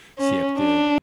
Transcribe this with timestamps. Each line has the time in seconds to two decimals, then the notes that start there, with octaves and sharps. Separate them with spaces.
0.18 C#4
0.58 D4